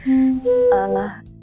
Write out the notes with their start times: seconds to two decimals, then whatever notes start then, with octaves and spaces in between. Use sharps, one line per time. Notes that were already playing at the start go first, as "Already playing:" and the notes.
0.06 C4
0.45 B4